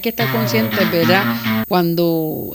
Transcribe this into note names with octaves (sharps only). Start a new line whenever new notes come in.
C3
B2
A#2
A2
G#2
A2
A#2
B2
A#2
A2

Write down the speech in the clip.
que estar conscientes, ¿verdad? cuando